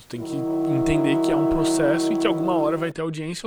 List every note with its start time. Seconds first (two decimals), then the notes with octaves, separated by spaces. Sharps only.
0.18 D#3 F#3 E4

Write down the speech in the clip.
Tu tem que entender que é um processo e que alguma hora vai ter audiência